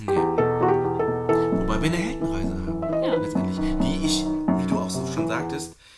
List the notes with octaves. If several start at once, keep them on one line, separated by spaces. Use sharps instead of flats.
G4
E2
B2 A4
E2 F#4
G4
E2
A4
B2
E3 A4
F#2
E3
E3
E3
F#2
E3
E5
E3 D#5
C5
D#3 B4
F#2
D#3
F#2
D#3
D#3
F#2
F#2
C3
E3
E2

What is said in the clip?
Nee. Wobei wir eine Heldenreise haben. Ja. Letztendlich. Die ich, wie du auch so schon sagtest,